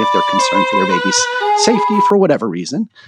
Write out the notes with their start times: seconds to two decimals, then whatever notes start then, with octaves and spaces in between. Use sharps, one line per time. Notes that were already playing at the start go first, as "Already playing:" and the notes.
Already playing: D5 B5
0.39 C5
0.90 B4
1.41 G#4 G#5
1.58 A5
1.75 B5
1.92 B5